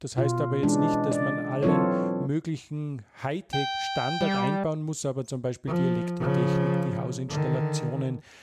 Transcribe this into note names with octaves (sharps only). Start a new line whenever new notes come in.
B2 F4
E3 G#3 C#4 D4
D5
E3 F#3 C4 F4 A4 C#5
G5
G3
F3
C#3 F3
D3 D#3